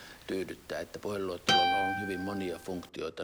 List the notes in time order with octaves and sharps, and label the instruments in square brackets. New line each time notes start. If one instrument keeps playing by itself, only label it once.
[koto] G5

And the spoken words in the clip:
tyydyttää, että puhelinluettelolla on hyvin monia funktioita.